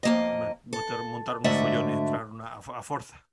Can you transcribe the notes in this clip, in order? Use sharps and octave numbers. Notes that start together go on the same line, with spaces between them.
F2 A#3 D#5
A4
G#2 D3 A3 F#4 E5